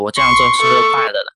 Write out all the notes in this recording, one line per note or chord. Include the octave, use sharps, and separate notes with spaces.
C6 C#6
A4 C#6